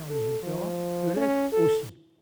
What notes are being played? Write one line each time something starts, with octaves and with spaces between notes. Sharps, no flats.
A4
F3
C#4
A4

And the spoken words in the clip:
en résultera peut l'être aussi.